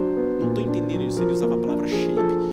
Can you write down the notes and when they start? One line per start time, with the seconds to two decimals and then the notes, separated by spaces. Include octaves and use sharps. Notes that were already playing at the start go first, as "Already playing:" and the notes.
Already playing: F#3 D4 C5
0.17 B3
0.42 A#2
0.68 D4
0.93 F#3
1.17 F3 A#4
1.42 A#3
1.67 D4
1.92 F3 G#4
2.17 F3 A4